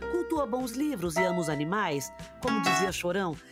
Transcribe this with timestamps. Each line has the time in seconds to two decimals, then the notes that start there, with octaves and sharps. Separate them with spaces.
0.02 A#4
1.16 E5 A#5 B6
2.47 C#4
2.66 F#4 E5 F#5